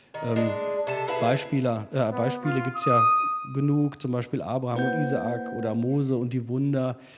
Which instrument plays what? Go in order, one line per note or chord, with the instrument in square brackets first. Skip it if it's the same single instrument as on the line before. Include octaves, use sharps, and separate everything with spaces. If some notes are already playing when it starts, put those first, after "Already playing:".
[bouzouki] D#3
G#3 D4
C3 A4 A5
E4 G#4 B4 F5
[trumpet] B3
F4
D#6
[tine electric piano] A#3 E4 B4 C5 F#5 G6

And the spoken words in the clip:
Ähm, Beispiele, äh, Beispiele gibt es ja genug, zum Beispiel Abraham und Isaak oder Mose und die Wunder.